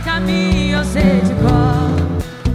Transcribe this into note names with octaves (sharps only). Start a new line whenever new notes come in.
F#3
F#3 G3
A#1 D3
F2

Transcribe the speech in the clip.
caminho eu sei de cor.